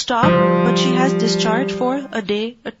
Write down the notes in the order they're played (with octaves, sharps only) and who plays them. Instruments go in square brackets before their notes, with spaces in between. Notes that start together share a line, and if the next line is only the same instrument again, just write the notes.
[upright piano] F3 [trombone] G3